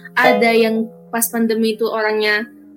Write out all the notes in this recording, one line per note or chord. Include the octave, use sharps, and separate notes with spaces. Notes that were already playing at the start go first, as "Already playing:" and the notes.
B4 D#5 F5 G#5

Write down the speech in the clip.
Ada yang pas pandemi itu orangnya